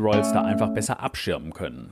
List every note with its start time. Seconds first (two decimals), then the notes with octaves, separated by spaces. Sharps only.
0.13 A3 C#4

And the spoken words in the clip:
Royals da einfach besser abschirmen können.